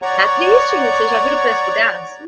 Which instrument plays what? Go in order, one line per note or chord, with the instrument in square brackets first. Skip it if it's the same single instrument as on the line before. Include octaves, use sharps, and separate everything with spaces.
[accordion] C#5 D5 F#5 A#5 C#6